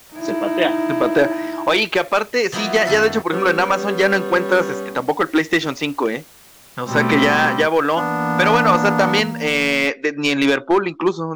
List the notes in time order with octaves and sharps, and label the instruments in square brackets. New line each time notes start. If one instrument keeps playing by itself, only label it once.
[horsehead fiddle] D#4 E4
[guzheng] F3 F#3 A#3 B3 D#4 E4
F#2 D#3 A4 B4
[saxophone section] G3 B3 C#4
[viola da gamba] B2 A3 [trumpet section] G3 C4
[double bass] E3 A#3 [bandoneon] B3 D4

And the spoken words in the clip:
se patea. Se patea. Oye, que aparte, sí, ya, ya de hecho, por ejemplo, en Amazon ya no encuentras este tampoco el PlayStation 5, ¿eh? O sea que ya, ya voló. Pero bueno, o sea, también, eh, ni en Liverpool incluso.